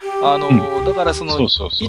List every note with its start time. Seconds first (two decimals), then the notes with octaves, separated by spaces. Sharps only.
0.02 G4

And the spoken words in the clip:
あのーだからその、そうそうそう。